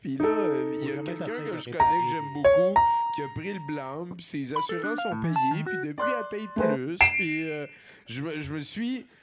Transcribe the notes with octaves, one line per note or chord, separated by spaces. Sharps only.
D#4 A4
A#5
C#5
A#5
B5
A4
D4
F5
A2
E3
A5
D#3
F#4
D5 C6 F#6
A3 G#4 B4 C5
C7 D7 E7